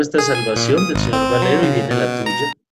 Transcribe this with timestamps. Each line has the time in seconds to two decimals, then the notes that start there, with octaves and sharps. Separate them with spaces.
0.18 G#4
0.35 G#5
0.56 A#2
0.78 D#6
0.95 G#1
1.13 C4
1.42 F#3
1.63 C#3
1.91 B2
2.26 A#5